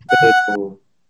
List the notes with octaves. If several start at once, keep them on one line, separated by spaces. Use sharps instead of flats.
F#5